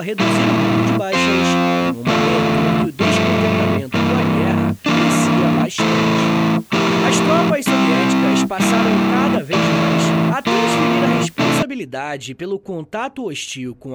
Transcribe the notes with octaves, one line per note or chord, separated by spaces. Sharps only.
A#2 G3 A#3 E4
F3 C4 F4 C5
E2 D3 A3 D4 F4
G2 F3 A3
G2 E3 A#3
E3 A#3 D4
E3 A3 E4 A4 C5
F3 A3 E4 G4 A#4
G3 C4 E4
G3 A#3 E4
E3 A3 E4 A#4 D5
E3 A#3 F4 A#4
C3 E3 A3 D4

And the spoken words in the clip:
reduzir o número de baixas, em um momento em que o descontentamento com a guerra crescia bastante. As tropas soviéticas passaram cada vez mais a transferir a responsabilidade pelo contato hostil com